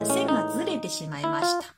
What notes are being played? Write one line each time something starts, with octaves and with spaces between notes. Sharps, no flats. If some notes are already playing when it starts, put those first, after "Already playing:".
Already playing: A2 E3 G#3
C#4
D#4
E4
F4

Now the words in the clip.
線がずれてしまいました。